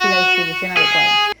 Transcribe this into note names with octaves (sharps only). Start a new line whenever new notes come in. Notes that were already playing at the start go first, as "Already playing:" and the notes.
Already playing: F#4
G#4